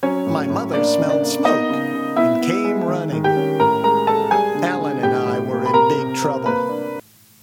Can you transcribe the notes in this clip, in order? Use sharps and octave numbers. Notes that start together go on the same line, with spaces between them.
F#3 C#4 C#5
A2
A2
A#3 D4 D5
C#3
D4 D5
A#3
B3 D#4 D#5
C#3
C#3
B3 E4 E5
B3
G#3
D#3
D#3
G4 G5
C#4
A2 A#4 A#5
G#3 A#4 A#5
G#3 A4 A5
G3 G#4 G#5
D3
D3
A2 G4 G5
A2
A#3
B5
C3 A#4 A#5
C3
C4
A#3 B4 B5
D4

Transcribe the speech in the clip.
my mother smelled smoke and came running. Allen and I were in big trouble.